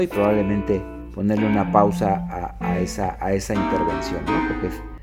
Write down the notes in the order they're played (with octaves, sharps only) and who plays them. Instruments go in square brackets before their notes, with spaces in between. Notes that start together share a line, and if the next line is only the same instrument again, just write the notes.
[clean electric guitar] D4 E4 F4 A4 B4
C#4 D#4 E4 A#4 B4 C#5
F3
F3 A3 A4 B4
[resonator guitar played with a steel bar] G3 A3 A#3 C4 C#4 D#4
A3 C#4 F#4 G4
B3 C4 D#4 E4 G#4 A4